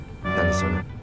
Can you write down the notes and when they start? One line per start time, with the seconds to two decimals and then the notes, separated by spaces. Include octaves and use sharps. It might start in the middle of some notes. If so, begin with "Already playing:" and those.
0.25 F#2 D5
0.58 D4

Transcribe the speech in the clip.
なんですよね。